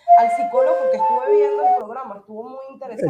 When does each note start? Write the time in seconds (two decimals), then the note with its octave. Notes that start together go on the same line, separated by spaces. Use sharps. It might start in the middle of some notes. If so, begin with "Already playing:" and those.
0.08 F5
0.54 C5
0.99 A5
1.26 G#4
1.48 G#4
1.62 F#5